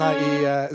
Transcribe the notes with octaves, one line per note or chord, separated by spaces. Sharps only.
C#4